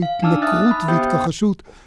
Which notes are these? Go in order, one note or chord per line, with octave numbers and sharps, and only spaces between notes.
F5
D4 D#4 A5 D6 E6 F6
E5 D#6 F6 F#6 A6
B5
B3 G4 C5 G5 D#6 G6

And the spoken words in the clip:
התנכרות והתכחשות